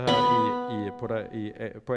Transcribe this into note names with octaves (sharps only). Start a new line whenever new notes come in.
B3 B5